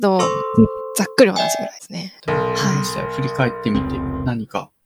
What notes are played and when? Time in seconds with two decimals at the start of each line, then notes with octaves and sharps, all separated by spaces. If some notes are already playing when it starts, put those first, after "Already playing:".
0.19 A4 C5 C6 C#6 E6
1.36 D5 E5 G5 G#5
2.28 B1 A#4 C6
3.75 F1 C#2 C4